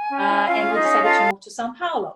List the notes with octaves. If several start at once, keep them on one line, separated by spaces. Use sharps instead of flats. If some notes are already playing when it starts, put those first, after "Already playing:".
Already playing: G#5
C#4
E4
C#4 F4 F5
G#4
D#4 D#5
C#4
F4 A4 F5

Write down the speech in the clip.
uh, and we decided to move to Sao Paulo.